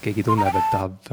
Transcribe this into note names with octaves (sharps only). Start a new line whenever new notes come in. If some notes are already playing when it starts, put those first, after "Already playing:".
C6
A#5
G5
A5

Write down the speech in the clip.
keegi tunneb, et tahab